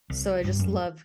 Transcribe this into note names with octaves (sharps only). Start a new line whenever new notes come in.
C2
G2
F#2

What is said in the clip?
so i just love